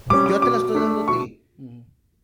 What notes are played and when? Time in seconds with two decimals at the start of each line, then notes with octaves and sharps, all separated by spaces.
0.10 G3 C#4 D6
0.26 D6
0.42 B2 D6
0.75 A3 D4
1.08 B2 C#6